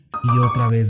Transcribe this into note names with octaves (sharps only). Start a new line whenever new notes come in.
D#6
D6
C#6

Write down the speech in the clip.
y otra vez